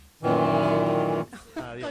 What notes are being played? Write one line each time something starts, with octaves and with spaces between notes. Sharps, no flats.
F#2 A#2 D#3 E3